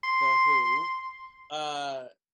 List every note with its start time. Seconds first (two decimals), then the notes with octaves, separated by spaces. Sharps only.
0.03 C6